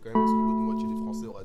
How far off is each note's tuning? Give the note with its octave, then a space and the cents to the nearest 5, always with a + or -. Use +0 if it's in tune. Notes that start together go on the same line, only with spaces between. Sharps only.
A3 +0 F#4 +0 B5 -20